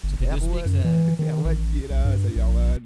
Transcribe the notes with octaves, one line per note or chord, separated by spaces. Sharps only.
G1
F1
F#2
E3
D#3
A1
B1
G2
A#1